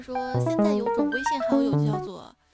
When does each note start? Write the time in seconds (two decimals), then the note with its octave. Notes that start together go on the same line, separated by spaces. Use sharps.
0.15 G5
0.34 B2
0.46 E4
0.59 G#3
0.86 A#4
0.99 D4
1.12 G6
1.26 A#5
1.40 E5
1.52 C#4
1.73 D3
1.93 F#4